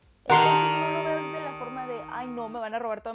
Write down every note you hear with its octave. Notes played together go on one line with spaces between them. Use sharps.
D#3 G4 A4 A#4 D5 F#5 C6